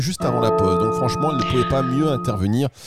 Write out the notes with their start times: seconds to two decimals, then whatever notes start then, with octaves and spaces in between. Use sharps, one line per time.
0.20 D3 F3 E5 D#6